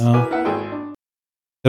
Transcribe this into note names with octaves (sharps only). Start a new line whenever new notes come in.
E4 F#4 A#4 B4 G#5 D6
E4 A#4 B4 E5 F#5
G#1 G#4 A4 D#5 G5 C6
D4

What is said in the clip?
ja. Ich